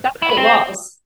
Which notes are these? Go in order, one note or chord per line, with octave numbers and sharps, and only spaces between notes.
E4
B4
C4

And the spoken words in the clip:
That's what it was.